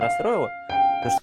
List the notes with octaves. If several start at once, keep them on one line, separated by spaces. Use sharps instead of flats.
F5
G5
G5